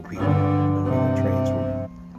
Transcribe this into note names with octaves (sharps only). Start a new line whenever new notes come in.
G2 D3
G2 C3